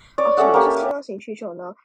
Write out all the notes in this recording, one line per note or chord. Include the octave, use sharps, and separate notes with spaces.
C#5 D5
C#4 A4 E5 F#5
A#3 G4